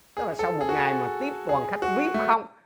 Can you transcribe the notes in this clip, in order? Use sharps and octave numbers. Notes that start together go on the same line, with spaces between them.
G#4
A4
G#4
F#4
G#4
G#4
F#4
A3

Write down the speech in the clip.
Tức là sau một ngày mà tiếp toàn khách vip không,